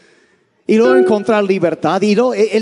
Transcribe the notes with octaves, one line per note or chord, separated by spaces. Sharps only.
F#4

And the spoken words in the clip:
Y luego encontrar libertad.